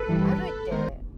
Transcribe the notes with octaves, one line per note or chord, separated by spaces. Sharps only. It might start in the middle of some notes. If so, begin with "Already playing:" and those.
Already playing: A4 B4
G2 E3 G3
D#3 G#3 B3 A#4 C5